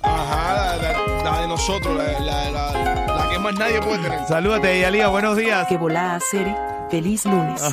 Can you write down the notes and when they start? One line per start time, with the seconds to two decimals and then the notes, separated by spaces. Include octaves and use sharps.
0.04 A#3 F4 G#4 G#5
0.19 A#5
0.34 G#5
0.49 F#5
0.64 F#5
0.79 F5
0.90 F5
0.94 C4 F4 G#4 D#5
1.58 A#4
1.72 C5
1.84 C#4 F#4 C#5
1.99 F5
2.15 G#5
2.74 C4 F4 G#4 G#5
2.86 F#5
2.96 F#5
3.08 D#5
3.19 D#5
3.65 C#4 G#4
4.10 F#5
4.54 C#4 F4 G#4
4.99 F#5
5.45 C4 F#4
5.90 F5
6.05 D#5
6.20 C5
6.35 C4 D#4 G#4 F5
7.25 C4 F#4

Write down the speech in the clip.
Ajá, la, la- la de nosotros, la, la, la- la que más nadie puede tener. Salúdate, Jayalía, buenos días. que volá a Cere. Feliz lunes.